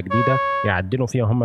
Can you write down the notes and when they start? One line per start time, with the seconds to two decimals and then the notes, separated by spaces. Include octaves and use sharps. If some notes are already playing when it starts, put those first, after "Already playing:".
0.11 C#5